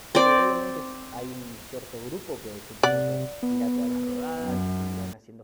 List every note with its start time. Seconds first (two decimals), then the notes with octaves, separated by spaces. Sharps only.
0.15 C4 D5
2.83 C3 D5 F#5
3.43 B3
4.42 F#2